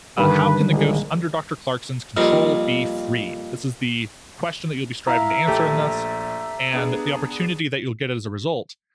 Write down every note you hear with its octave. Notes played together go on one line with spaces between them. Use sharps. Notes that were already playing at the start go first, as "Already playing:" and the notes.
G2 D3 D#3 G3 B4
A#1 G#3
F2 A#2 G3 C4 D#4
E4 E5 F5 A#5
A#1 A3 G4
B3 D4 G#4